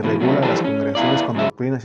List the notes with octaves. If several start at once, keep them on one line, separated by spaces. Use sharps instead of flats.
D2 B2 E3
C3 F#3 G3 A3 B3
E3 F3 G3 D4 G4 A4
C#4
B3 E4 F4 D5
G#2 C#3 F#3 E5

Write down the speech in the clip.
regula las congregaciones con doctrinas